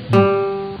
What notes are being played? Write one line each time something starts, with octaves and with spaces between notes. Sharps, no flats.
G3